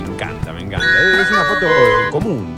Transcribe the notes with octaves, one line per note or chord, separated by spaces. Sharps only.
F#6 G#6 A#6
B4 C6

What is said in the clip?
encanta, me encanta. Es una foto común,